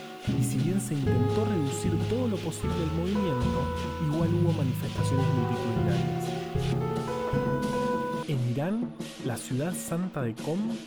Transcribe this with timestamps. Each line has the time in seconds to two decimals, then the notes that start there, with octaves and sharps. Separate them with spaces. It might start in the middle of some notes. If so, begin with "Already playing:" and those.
Already playing: F#4
0.27 B2 G#3 C#4
1.06 G#2 F3 A#3 G#4
1.84 G#2 F3 A#3
2.63 E2 C#3 F3 A#3 A4
3.15 B4
3.41 E2 C#3 F3 A#3 B4
4.20 G#2 D#3 F#3
4.98 G#2 D#3 F#3 B4
5.18 G4
5.37 F#4
5.57 F#4
5.76 F2 C3 E3 F4
5.96 F#4
6.15 F#4
6.35 G4
6.55 F2 C3 E3 G#4
6.81 A4
7.08 B4
7.33 C#3 E3 G#3 B3 B4
7.73 B4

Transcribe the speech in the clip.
Y si bien se intentó reducir todo lo posible el movimiento, igual hubo manifestaciones multitudinarias. En Irán, la ciudad santa de Qom